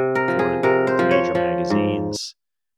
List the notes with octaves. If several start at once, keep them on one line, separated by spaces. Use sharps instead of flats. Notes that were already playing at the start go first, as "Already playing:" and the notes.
Already playing: C3
A#4
F3
G#4
C3 A#4
C5
F3
C#5
F3
G#2